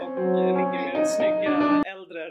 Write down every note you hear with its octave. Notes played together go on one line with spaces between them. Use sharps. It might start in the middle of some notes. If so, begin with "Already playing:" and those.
Already playing: C4 C#4
F#3 C4
C#4
D#4
D#4
D4
D4